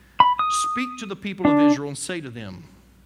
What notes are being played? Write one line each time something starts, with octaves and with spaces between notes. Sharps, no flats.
B5
D#6
D4